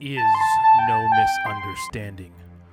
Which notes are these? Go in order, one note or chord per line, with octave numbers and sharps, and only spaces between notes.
A5
C6
A5
A5
G5
A5
G5
C6